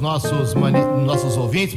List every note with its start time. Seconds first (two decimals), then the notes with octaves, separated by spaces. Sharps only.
0.23 E2 A#2 A4 D#5 G6
0.55 C#3 F3 F#3 G#3 C4 F4
0.74 C4 D4 C5
1.13 F4 G4 C5 C#5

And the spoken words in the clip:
nossos, mani nossos ouvintes,